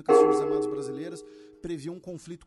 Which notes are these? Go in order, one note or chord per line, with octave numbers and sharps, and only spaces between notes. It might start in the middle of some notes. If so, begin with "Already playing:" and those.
D#4 G4 G#4 A#4 F#5